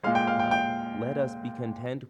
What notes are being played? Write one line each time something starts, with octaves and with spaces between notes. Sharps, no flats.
A#2 G#3 F5
G5
F5
G5
G5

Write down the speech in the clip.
uh, let us be content